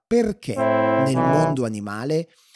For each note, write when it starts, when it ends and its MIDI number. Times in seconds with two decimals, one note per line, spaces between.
0.56 1.06 45
0.56 1.06 60
0.56 1.06 64
1.14 1.49 35
1.14 1.49 52